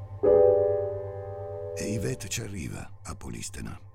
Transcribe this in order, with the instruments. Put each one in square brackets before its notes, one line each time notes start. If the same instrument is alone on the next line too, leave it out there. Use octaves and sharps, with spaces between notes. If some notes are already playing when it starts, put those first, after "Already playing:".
[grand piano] G4 G#4 B4 D5 G5